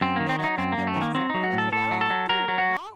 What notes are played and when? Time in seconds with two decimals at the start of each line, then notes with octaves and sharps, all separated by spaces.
0.01 F#2 C4
0.16 D#3 A#3
0.29 C4
0.39 F#3 D#4
0.58 F#2 C4
0.72 A#3
0.78 F#2
0.87 A3
0.96 D#3
1.01 A#3
1.15 F#3 C4
1.30 F#3 D#4
1.43 F#4
1.53 A2
1.58 A4
1.72 A2 A4
1.91 F#3
2.01 A4
2.10 F#3
2.29 F#3 A#4
2.48 F#3
2.58 F#4